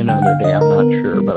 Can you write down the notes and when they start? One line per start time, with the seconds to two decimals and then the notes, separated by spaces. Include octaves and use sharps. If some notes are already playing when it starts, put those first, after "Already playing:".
Already playing: G3
0.09 D3 G5
0.22 F#5
0.26 F5
0.44 D3 D#5
0.61 A#4
0.79 B3
1.14 G3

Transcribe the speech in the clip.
another day, I'm not sure, but